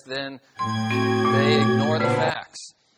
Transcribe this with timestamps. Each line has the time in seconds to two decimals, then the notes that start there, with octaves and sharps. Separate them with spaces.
0.59 A2 G5 C6 G#6
0.91 C4 F#4
1.25 A#2
2.00 A#2 C#3 B3 D4 B4 C5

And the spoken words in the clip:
then they ignore the facts